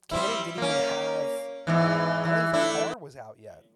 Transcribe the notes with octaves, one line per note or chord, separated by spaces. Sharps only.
G3 C4 E4
A#3 C#4
E2 G#2 E3
E3
A3 D4 E4